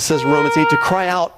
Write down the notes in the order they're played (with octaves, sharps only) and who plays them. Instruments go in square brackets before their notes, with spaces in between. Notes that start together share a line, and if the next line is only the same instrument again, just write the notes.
[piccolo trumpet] A#4